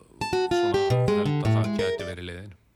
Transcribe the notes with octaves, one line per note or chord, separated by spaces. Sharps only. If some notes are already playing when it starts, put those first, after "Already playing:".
A5
F#4
F4
G4
B2
G#3
D3
A2
G#3
A#4
D5